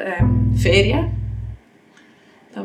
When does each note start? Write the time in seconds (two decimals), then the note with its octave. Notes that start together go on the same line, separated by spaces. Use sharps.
0.20 B1 G#2 B3